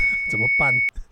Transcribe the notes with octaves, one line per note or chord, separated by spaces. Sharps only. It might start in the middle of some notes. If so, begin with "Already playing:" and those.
Already playing: C#7